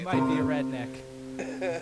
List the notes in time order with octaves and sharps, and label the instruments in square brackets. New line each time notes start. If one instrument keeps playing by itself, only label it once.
[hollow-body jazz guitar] C3 A#4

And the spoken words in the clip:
you might with be it. a redneck.